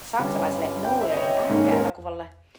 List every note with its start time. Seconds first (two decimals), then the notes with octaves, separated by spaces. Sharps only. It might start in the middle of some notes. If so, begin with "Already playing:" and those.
0.19 G1 G2 G3 C#4
0.84 G5
1.01 E5
1.12 D#5
1.17 C#5
1.50 G#2 D#3 A#3 C#4
1.72 A#4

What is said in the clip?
saksalaiselle Nowhere in Africa-elokuvalle.